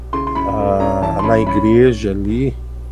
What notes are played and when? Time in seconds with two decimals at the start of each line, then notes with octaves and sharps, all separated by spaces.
0.13 C#3 C6
0.27 C6
0.35 F#2 B5
0.58 A3
0.80 C#4 A#5
1.02 E3 A5
1.19 C6
1.24 C#4 B5
1.47 C#4 B5